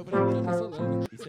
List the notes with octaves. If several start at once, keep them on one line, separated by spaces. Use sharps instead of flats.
A2 F3 G3 C4
F3
A2 F3 C4